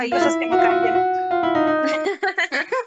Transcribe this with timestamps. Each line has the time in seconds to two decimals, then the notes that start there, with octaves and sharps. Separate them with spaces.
0.12 F4
0.21 E4
0.52 F#4
0.59 F4
0.71 F#4
0.83 F#4
0.95 F#4
1.31 F4
1.43 E4
1.55 D#4
1.67 D#4